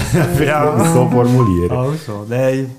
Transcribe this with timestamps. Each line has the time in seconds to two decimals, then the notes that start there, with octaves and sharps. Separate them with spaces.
0.20 F3
0.61 A4
0.80 E3
1.11 B3
1.40 C6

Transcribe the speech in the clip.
schlechten. ja. So formulieren. Also, nein.